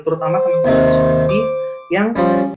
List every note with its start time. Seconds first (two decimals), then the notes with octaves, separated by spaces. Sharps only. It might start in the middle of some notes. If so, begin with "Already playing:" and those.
0.20 C5
0.64 D#2 C3 D#3
1.29 D6
2.16 F3 G3 C#4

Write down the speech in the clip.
terutama teman-teman LGBT yang